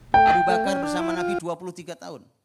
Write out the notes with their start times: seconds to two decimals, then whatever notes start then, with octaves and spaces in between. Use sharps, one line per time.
0.14 A3 G5
0.48 A3
0.65 C#4
0.83 D4
0.99 E4
1.16 F4